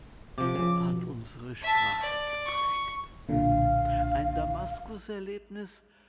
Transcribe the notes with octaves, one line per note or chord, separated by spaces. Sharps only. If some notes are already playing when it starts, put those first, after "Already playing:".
C3 F3 D6
C#3 F3
B2
E5 A5
D5
C#6
B1 A#2 D3 F5